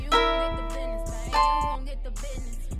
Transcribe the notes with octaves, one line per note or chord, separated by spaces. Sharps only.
E4 A#4 E5
D5 A5 C6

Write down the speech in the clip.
You won't get the business, babe. You won't get the business.